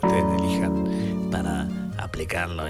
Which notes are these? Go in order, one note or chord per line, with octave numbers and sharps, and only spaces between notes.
F#3 A3 C#4 E4 F#4 D5 A#5 B5